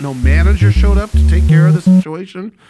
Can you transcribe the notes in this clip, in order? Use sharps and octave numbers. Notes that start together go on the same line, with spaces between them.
D2
C#2
G#2
B1
D2
D#3
F#3